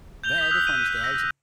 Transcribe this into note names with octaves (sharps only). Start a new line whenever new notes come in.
G6 F7 G7
D#6 B6
D#6 E6 F#6 B6
D#7
G6
E6 A#6